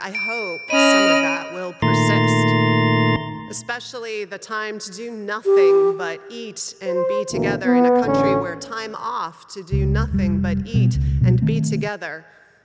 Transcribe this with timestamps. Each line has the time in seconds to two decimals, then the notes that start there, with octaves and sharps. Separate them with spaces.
0.15 D7
0.70 C#4 D#5 B5 F6 D#7
1.82 A#2 D#3 A3 A#5 C6 A6
5.46 G4
6.87 C5
7.32 D2 B2 E3 A#3
7.66 B3
8.04 A1 A2 D3 C#4
9.72 C#2
10.11 F1 G3
10.74 B2 G3
10.95 C#2
11.21 B2 F#3 G3
11.41 D#3 A3 C4